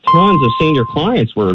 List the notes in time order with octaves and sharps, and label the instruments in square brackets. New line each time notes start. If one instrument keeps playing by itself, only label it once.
[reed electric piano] C6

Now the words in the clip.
tons of senior clients who are